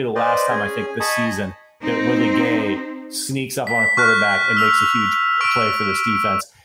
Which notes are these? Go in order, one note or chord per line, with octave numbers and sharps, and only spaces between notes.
B4 C5 D5 D#5
C#4 G#4 G#5
D#5 G#5 A5 B5 C#6 D#6
C4 D#4
B6
C#6 F6 F#6
E6 F7
C#6 E6 D7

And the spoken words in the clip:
be the last time I think this season that Willie Gay sneaks up on a quarterback and makes a huge play for this defense.